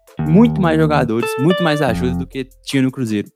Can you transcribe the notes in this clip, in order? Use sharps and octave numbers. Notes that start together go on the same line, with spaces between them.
D#2
A4
D5
F2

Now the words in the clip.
muito mais jogadores, muito mais ajuda do que tinha no Cruzeiro.